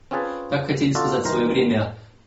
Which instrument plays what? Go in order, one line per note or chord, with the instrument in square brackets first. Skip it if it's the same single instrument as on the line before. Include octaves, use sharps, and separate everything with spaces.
[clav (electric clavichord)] C4 C#4 F4 G#4 B4 A5
F4 F#4 A4 D5
C2 D#3 E3 A#4 C5